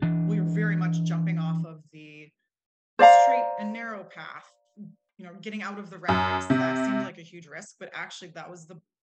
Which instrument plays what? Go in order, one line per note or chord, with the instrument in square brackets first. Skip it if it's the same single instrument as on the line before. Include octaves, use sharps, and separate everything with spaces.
[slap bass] E3 D4
[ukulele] C5 D5 F5 A#5
[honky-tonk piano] F#2
C3